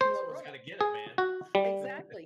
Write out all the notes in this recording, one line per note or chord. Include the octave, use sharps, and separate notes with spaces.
C5
G#4
F#4
G3